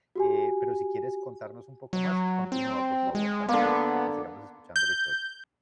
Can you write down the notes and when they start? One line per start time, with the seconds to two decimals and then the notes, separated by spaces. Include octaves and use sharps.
0.16 F#4 G4 G#5
1.93 F#3
2.52 C4
3.15 G#3
3.49 D3 A#3 B3
4.76 G6